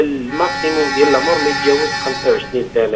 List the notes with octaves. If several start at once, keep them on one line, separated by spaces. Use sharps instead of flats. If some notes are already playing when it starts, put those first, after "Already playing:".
C#4 F#4 G4 A5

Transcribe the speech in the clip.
maximum ديال العمر ما يتجاوز 25 سنة